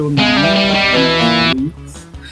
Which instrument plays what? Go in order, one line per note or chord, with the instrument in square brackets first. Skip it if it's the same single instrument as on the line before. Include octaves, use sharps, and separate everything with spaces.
[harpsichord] C#3 [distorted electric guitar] G#3
[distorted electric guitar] G3
[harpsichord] E3
[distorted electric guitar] G3
[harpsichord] D#3
[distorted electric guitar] G3
[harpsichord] B2 [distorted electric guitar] E3
[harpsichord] A#2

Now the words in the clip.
ou não na Netflix.